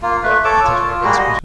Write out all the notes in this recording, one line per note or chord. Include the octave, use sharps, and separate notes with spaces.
A#3 F4
A3 B4
A4 C#5 A5 D6
F4
G3 G#3 A#3 F#4
D#5